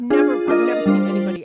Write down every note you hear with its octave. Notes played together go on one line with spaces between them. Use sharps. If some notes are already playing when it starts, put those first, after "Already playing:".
D4 F4 G#4
D4 F4 A#4 D#5
G3 D4 F4 C5